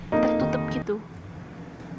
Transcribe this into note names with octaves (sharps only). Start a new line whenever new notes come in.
F2 A#3 D#4
D#3